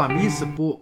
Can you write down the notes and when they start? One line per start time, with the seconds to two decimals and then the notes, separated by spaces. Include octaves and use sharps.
0.10 G4
0.16 D#3
0.21 D3